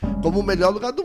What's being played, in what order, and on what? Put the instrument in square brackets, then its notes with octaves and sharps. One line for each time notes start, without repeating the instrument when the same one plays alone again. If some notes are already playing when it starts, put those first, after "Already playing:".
[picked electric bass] F1 G3 G#3 C#4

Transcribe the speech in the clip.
como o melhor lugar do